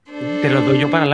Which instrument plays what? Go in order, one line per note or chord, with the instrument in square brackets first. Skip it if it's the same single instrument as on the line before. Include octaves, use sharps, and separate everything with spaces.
[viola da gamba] D4 A4 C5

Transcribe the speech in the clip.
te los doy yo para el